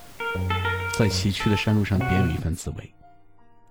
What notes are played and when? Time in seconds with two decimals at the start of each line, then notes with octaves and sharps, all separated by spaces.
0.20 A#4
0.35 F#2
0.50 A4
0.65 A#4
0.80 A#4
1.11 F#2
1.40 A4
1.95 B2
2.01 C3 F#4
2.16 B2